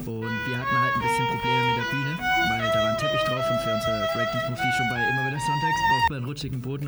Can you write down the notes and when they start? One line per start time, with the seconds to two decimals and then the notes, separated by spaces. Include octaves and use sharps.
0.24 B4
0.64 C#5
1.03 A#4
1.42 A#4
1.82 B4
2.21 F#5
2.62 E5
3.01 D#5
3.40 E5
4.58 F#5
4.98 G#5
5.38 A#5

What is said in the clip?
Und wir hatten halt ein bisschen Probleme mit der Bühne, weil da war ein Teppich drauf und für unsere Breakdance-Moves, schon bei immer wieder sonntags, braucht man einen rutschigen Boden.